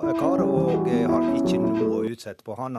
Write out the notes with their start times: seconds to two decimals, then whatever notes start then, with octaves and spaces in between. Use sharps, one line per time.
0.03 E4
0.20 C#4
0.38 G3
0.56 E3
0.74 F#4
0.92 B3
1.09 E4
1.27 C#4
1.44 F#3
1.63 E4
1.80 A3